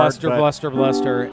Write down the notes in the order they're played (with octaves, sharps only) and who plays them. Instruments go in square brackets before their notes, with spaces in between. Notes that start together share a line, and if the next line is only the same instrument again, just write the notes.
[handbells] B3 D4 G4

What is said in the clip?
bluster, bluster, bluster.